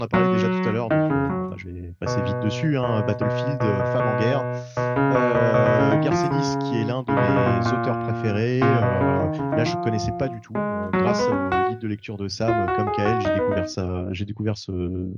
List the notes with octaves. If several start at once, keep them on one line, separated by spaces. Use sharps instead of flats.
F#3
D#3
C#3
F#3
B2
B2
B2
B2
B2
B2
B2
C#3
B2
B2
B2
B2
C#3
D#3
F3
C#3
C#3
B2
C#3
B2
A#2
A#2
A#2
B2
C#3
D#3
C#3
D#3
F3
G#3
F#3
G#3
B3
C#4
F#4
F4
F#4
G#4
F#4
D#4
B3
D#4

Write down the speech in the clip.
a parlé déjà tout à l'heure, donc bon bah je vais passer vite dessus. Hein, Battlefield, Femme en guerre. Euh, Garcenis qui est l'un de mes auteurs préférés. là, je connaissais pas du tout. grâce au guide de lecture de Sam, comme Kael, j'ai découvert ça, j'ai découvert ce,